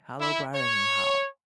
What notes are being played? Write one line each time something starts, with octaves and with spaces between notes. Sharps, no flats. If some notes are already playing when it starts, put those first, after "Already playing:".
E4
C#5